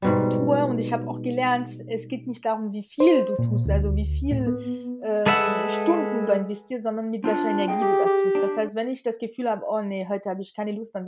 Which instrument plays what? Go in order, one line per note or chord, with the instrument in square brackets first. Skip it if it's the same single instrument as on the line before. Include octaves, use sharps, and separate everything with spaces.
[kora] G#2 B2 G3
[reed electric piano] C5
A#2
D2
A2
B3
[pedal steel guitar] G#3 A4 B4 E5 F#5
[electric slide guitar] C4 F4 C#5 [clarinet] D4
[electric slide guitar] G#4 D#5 G5
[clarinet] G4
G4
[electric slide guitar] D4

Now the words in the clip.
tue und ich habe auch gelernt, es geht nicht darum, wie viel du tust, also wie viel ähm, Stunden du investierst, sondern mit welcher Energie du das tust. Das heißt, wenn ich das Gefühl habe, oh nee, heute habe ich keine Lust, dann